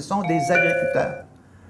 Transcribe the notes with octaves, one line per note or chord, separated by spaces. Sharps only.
F5
C5 C#5 F#6 D7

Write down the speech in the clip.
sont des agriculteurs.